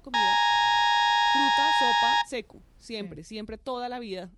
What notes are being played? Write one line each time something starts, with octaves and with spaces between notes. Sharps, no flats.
G#5 A#5